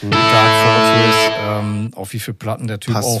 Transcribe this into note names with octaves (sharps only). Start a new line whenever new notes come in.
E4 A4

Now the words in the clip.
Dark Fortress, ähm, auf wie viele Platten der Typ Passt auch.